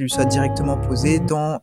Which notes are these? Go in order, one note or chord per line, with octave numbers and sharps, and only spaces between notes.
G#1 C#4
C#2 G#2
A#2 F3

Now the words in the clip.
lui soient directement posées dans